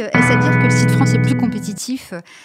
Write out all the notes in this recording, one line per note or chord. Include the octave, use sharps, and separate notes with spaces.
B1 E2 B3